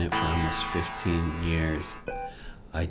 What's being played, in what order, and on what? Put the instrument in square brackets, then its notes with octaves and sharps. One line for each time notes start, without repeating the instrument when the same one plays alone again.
[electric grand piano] E2 A2 [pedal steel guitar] F#5 G5 F#6 [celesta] B5 F#7 G7
[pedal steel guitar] B4 C5 G5